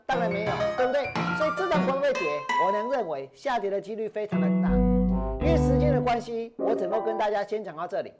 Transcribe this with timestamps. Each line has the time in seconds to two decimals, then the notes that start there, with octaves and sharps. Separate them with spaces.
0.12 F3
0.31 C#7
0.46 C#2
0.60 D#5
0.78 F#5
1.04 D7
1.16 A#1
1.27 F6
1.41 D6
1.57 D5
1.74 F#3
2.15 C5
2.49 B5
4.32 E3 F#3
4.68 G#1 B3
5.09 C3
5.41 C#2 D3 B3
6.59 C#4 F#4 G4 C5 D5 D#5
6.76 D#5
6.90 F4 D5 G5 B5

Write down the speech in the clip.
当然没有，对不对？所以这张股会跌，我能认为下跌的几率非常的大。因为时间的关系，我只能跟大家先讲到这里。